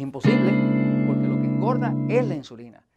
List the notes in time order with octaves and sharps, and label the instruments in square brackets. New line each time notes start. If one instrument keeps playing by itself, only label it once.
[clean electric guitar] C#3 G#3 A#3 D4 E4 C5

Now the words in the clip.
imposible porque lo que engorda es la insulina.